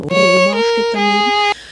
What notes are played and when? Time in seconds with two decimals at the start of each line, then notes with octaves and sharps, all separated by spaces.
0.12 C#5
0.55 A#4
0.98 G#4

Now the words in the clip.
Roma steht daneben.